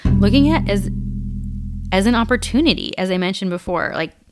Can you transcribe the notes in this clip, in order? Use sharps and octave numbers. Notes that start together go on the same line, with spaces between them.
E1 G3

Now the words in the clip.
looking at as as an opportunity, as I mentioned before, like